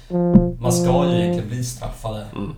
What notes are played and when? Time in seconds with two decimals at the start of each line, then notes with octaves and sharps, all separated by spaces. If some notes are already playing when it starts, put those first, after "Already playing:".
0.11 F3
0.65 F3